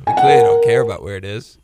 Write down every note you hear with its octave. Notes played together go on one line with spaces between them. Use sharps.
G#5
F#5
A#4